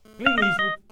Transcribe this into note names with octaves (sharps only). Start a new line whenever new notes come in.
F5
D#5
F5
D#5